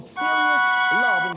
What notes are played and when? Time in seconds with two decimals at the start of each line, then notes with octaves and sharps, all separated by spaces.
0.18 F#5 B5 C#6